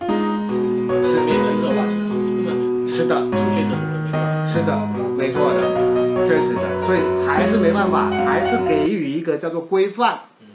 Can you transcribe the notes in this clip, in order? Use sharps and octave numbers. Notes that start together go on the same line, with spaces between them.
F4
G#3 D#4
B2
B2 C#5
B4
A#4
G#3 B4
G#3
B2
B2
B2
G#2 C#5
D#3
D#3 D#5
G#2
B2
F#3 B4
C#5
D#5
B2 F5
D#5
F#3 C#5
A#4
F#2 C#5
B4
A#4
F#2 B4
G#3 C#5
F#2
F#5
F#2 F5
F5
F#5
F#2
F5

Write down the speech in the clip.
盘次，是没有轻重缓急，你你根本没办法。是的，初学者根本没办法。是的，没错的，确实的，所以还是没办法，还是给予一个叫做规范，